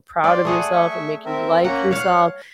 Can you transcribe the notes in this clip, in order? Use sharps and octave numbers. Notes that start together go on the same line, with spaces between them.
D5 G5 C6
A3 G#4 F#5
E5 C#6
C4 A#4 E5
A#3 C#4 F#5 A#5
C#5 F5 F#5 F#6